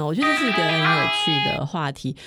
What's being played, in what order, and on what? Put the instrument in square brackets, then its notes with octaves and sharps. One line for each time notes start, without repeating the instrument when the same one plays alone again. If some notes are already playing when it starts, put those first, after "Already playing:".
[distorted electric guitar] G4 [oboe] D#5
[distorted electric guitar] E4
G4
[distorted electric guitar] E4 [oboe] G#4
[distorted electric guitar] G4
[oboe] E4
[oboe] G4 [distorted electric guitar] G#4
[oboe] E4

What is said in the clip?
我觉得这是一个很有趣的话题。